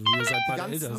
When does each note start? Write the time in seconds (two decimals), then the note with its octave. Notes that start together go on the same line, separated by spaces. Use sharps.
0.06 C6
0.13 E5
0.20 A#4
0.27 E5
0.34 G5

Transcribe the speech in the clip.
Ihr seid beide ganzen- älter.